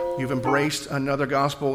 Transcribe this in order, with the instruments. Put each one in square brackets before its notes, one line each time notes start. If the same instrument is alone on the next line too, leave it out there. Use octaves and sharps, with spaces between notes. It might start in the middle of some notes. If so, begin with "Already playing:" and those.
Already playing: [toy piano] F4 C5 F5
D#4 A#4 G5 C6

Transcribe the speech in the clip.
you've embraced another gospel.